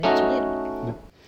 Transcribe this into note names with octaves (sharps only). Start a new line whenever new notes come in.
A3 C#4 D#4 F#4 D#5